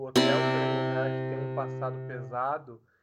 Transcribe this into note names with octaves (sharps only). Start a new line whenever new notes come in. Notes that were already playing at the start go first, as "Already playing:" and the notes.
C3 E4 D5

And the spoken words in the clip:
hotel ser um lugar que tem um passado pesado